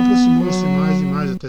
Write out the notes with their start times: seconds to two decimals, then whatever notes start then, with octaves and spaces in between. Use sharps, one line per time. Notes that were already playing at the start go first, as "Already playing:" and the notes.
Already playing: B3
0.43 F#3